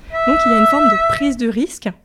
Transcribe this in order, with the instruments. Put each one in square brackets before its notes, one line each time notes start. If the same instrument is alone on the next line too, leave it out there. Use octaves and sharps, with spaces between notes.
[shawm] E5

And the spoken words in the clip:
Donc il y a une forme de prise de risque